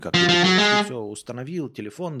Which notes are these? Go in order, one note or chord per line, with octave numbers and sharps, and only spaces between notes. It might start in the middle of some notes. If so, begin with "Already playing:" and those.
F3
F3
F#3
G#3